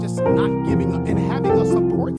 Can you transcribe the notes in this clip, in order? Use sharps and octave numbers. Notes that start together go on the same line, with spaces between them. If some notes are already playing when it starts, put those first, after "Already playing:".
Already playing: A#2 F3
C5
C2 C3 E3 A#4
E2 C3 F3
C2 C3 F3
G4
C2 C3 F3 A4
F4
F2 C3 E3